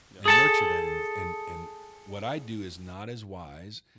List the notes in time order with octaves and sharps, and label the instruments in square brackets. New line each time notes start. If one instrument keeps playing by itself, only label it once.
[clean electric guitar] G#4 A4 A5